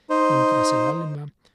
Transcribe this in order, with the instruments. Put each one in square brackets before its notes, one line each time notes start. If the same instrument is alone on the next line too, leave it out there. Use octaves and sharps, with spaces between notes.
[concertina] D#4 C5